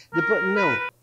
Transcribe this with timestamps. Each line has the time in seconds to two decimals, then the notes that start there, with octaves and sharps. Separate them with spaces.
0.14 A#4
0.56 B4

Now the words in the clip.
Depois, não.